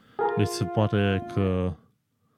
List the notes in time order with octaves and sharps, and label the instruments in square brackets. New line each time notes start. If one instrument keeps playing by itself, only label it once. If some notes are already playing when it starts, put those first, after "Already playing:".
[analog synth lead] F4 [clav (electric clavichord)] G#4 A#4 A#5